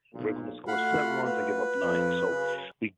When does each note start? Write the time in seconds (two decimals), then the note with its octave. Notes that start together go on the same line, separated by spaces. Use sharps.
0.14 B1 A#2
0.68 A3 F4 F#4 F5 F#5 B5
1.24 B4
1.83 F2
2.28 F#2 C#3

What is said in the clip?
we We're going to score seven runs and give up nine. So we